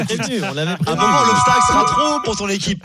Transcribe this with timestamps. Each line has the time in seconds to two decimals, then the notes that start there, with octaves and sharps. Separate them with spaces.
0.98 F#5 B5 D6 D#6